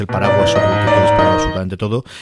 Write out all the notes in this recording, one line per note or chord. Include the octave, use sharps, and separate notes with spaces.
B2
G#2 D5
E3
G#2 D#5
G#2
G#2 D5
G#2
D#3 D#5